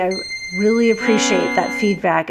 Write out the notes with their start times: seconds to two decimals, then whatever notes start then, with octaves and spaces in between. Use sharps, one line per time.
0.11 C7
1.02 B3 C#4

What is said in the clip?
I really appreciate that feedback.